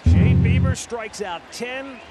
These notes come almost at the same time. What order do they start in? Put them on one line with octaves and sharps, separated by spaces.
E2 G2 F3 C3